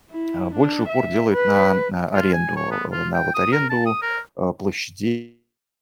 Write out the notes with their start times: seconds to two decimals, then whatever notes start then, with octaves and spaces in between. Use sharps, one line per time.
0.11 E4
0.55 D4
0.89 E5
1.31 B4
2.14 F4
2.33 G#5
2.56 C#5
2.71 B3
2.92 F4
3.14 G5
3.34 D#6
3.52 A#4
3.70 A5
3.86 D#6
4.02 A#4